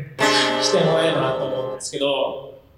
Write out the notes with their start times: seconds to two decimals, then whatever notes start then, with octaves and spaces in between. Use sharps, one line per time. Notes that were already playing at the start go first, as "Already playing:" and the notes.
0.19 C3 G#3 D4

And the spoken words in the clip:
してもらえればなと思うんですけど、